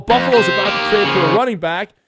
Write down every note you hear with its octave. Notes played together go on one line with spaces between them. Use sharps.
F2
G4 C5
A#3 G4
C#3 F3